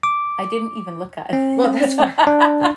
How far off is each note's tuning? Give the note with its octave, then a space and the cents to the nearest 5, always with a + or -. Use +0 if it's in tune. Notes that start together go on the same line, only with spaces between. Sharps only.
D6 -5
C4 +40
D4 +5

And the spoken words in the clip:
I didn't even look at it. Well, that's fine.